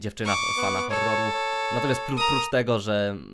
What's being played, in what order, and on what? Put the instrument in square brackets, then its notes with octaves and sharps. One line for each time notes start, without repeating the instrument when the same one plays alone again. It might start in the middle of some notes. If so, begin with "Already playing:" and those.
[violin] C#6 D6
[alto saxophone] B3
[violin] A4 [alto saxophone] C#5
[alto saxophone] C#5
[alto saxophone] A#4 [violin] A#5 D#6